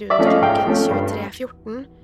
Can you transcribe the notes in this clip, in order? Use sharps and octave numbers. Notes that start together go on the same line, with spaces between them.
D5 E5
F3 A3 C#4
D#5 F5
G#2 F5 G5
F3 A3 C#4
G2